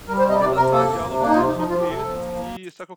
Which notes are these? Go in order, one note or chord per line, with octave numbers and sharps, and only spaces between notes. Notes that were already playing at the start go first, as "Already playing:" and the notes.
G3 A#4
C5
C3 D#5
C3 D5
C3 A#4
A#3 A4
A#3
C3
A#3 D4
D#4
C3 F4
D#4
F3
D#4
F3 F4
G4
C3
A4
F3
A#3
A#3